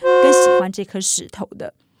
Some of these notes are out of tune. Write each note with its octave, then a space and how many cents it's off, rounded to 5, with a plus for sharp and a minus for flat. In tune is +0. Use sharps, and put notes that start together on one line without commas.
F#4 -30 C5 +0